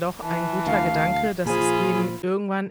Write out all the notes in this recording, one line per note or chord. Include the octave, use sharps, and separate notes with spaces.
E3 A5
D2 F5
A#2 F3 F4 G#4 G#5 B5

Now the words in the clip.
doch ein guter Gedanke, dass es eben irgendwann